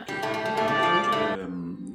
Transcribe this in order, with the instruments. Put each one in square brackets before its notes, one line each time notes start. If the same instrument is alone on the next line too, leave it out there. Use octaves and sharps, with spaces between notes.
[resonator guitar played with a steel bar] G3
A2 A3
G3
G3
A2 A3
[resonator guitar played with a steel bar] G3 [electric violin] D5
[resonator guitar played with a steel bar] F3
A2 A3